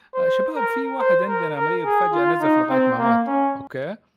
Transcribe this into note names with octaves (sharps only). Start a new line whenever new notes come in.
C5
A#4
C5
A#4
A#4
G#4
F4
D#4
C4
A#3
C#4